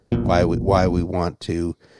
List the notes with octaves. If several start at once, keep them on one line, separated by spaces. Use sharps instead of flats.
D#1 B1 E2 A#2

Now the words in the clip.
why we why we want to,